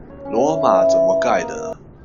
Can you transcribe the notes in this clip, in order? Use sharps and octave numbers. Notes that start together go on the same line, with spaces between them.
C#5
C#4
E3
E4
E5
D5
A#5
D#5
A#3
E5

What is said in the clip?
罗马怎么盖的呢？